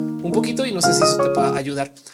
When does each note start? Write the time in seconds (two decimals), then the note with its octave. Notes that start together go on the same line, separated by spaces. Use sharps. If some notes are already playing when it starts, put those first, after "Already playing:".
Already playing: D#3 A#3 D#4
0.30 D#3 A#3 D#4
0.83 C#3 F3 G#3 F5 F6
1.01 D#5 D#6
1.19 C#5 C#6
1.37 C#3 F3 G#3 F5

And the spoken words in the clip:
un poquito y no sé si eso te pueda ayudar.